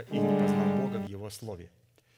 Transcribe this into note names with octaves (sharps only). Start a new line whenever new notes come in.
D3 G3 G#3